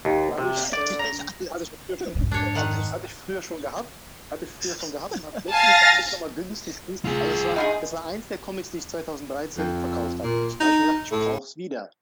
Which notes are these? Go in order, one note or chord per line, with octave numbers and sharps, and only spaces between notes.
D#2
C3
D5
A#5
F2 G#2
D4 C#5
D#3 F#5
F5 G#5 A5 A6 A#6
F4 G#4
D#4 F4 G#4
F2
A#2
D#4
A2